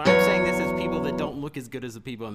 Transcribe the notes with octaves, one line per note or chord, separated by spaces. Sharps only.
E2 F#3 C#5